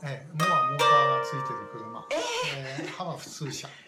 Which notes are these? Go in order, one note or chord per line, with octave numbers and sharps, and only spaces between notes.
D#5 D#6
A#4 C5 D5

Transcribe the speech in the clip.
そうえー、もはモーターがついてる車。えー、波は普通車。